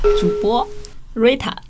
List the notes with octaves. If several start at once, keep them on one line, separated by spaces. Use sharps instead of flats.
G#4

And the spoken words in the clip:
主播瑞塔。